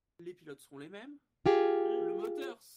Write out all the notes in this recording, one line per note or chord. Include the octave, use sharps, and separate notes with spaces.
F4 G4 G#4